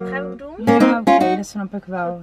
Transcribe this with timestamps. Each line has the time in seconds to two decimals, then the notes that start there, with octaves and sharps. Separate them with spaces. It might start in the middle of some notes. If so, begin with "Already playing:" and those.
Already playing: F#3 A#3
0.67 A#3 C#4
0.80 C4 D#4
1.07 C#4 F4
1.20 D#4 F#4